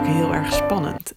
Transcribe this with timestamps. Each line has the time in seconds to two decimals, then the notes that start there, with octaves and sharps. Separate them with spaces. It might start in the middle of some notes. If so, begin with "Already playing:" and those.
Already playing: G2 D3 F3 C4
0.52 D5